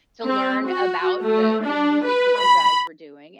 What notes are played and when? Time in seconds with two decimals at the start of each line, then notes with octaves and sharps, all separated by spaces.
0.25 C4
0.66 F#4
1.22 A3
1.66 D4
2.06 B4
2.40 B5